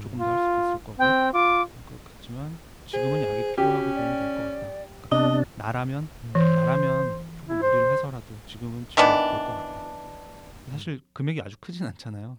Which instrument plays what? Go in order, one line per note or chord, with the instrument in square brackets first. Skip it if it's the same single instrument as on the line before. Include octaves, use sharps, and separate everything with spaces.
[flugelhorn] F4
[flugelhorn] C4 [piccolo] G5
[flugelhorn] F4 [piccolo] D6
[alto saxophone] G#4 [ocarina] C5
[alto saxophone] C#4 [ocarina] F#4 [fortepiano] G4
[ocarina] D5
[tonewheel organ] C3 D4 [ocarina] B3 [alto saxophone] D#5
[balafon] E3 [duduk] C5
[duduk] E4
C5
[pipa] D#3 E3 B3 D4